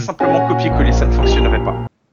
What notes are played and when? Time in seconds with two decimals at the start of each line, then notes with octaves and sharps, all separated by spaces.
0.20 A#2 A#3 C#4 F#4 G#5
0.71 A#1
1.18 B1 G4 F7